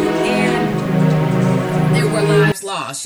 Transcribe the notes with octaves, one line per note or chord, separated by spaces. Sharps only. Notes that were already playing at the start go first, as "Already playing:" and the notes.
Already playing: E3 G#3 D#4 F#4
C3 D#3 F#3
D#3 G#3 D#4 G#4